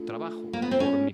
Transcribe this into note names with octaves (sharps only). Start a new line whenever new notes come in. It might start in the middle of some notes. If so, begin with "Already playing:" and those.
Already playing: A3 D4 F4 A4
A#3
B3
C4
C#4